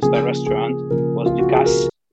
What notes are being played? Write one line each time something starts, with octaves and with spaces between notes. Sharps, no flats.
C#3 F3 A#3 G#4
G#4
C#3 F3 A#3 A#4
F4
F#4
G#4
A#4